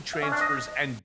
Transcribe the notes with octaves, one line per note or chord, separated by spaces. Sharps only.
E5
C#4
D4
D#5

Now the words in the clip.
transfers and